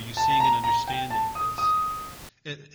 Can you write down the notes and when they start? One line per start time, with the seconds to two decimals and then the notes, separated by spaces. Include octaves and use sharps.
0.17 A5
0.31 A5
0.40 A#5
0.64 A#5
0.88 G5
1.10 A5
1.35 D#6
1.58 D#6